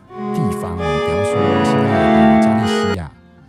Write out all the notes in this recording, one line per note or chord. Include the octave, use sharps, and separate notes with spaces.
G#3 F#4
A#3 G#4 D5 G#5
C#3 E3 A3 B3 C#4 G#4
A3 E4 F#4 G4 F5
G#4 A#4 F#6